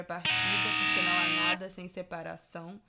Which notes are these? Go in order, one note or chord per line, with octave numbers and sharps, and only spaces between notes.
D#4 F#5